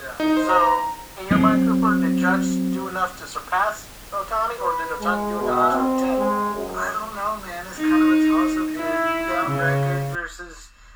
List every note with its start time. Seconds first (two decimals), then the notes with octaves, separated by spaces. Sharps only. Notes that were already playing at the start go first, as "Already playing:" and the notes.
0.20 D#4
0.37 C5
0.49 A#5
1.31 F#3 C4
4.58 B4
5.00 G#3
5.40 B2
5.72 C4
6.18 G#3
6.55 F#2
7.77 D#4
8.76 E4
9.46 C#3